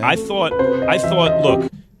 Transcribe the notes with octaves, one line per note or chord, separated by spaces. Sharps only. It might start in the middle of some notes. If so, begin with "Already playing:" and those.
Already playing: C4
A3
B4
C3 C5
D#5
E3 E5
D#5
C3 G4